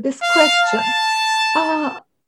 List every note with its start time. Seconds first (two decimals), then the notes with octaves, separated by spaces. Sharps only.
0.22 F5
0.64 A5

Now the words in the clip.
this question uh,